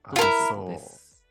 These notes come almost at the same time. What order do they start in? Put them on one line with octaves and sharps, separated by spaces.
F4 A#4 E4